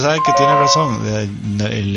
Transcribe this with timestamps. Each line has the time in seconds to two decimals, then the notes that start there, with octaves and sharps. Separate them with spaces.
0.18 C6
0.26 F5
0.35 C#5
0.43 C6
0.51 B5